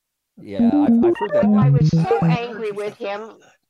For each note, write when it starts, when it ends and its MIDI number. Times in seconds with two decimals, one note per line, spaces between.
0.59 0.69 58
0.72 0.86 62
0.88 1.02 58
1.03 1.13 65
1.15 1.26 82
1.29 1.42 74
1.43 1.61 56
1.62 1.78 49
1.81 1.89 51
1.93 2.04 52
2.11 2.19 70
2.22 2.35 52